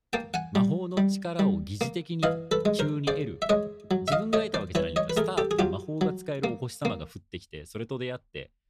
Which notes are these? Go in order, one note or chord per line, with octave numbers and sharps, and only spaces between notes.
A#3 G5 A5
F#5 G#5
G3
G3
G3
A#3
E3 D#5 F5
A4 B4
G#3
A#4 C5
C#3 C5 D5
E5
G#3 C#5 D#5
F#3
E5
D#5 F5
A3 C#5 D#5
C5 D5
E3 B4 C#5
C#5 D#5
B4
A3 G#4 A#4
G4 A4
G#4
F#3 F4 G4
F#3
A#3
A#3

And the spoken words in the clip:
魔法の力を疑似的に急に得る。自分が得たわけじゃないんだけど、スターっていう魔法が使えるお星様が降ってきて、それと出会って、